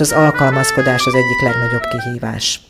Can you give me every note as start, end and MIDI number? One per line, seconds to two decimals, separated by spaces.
0.10 0.28 70
0.34 0.52 71
0.52 0.76 69
0.78 0.96 68
1.00 1.10 86
1.14 1.48 83
1.48 1.77 70
1.81 1.95 76
1.98 2.09 79